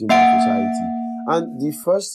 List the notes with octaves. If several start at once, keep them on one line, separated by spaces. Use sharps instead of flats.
A#3 E5 F#5 D7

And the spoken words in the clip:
in by society. And the first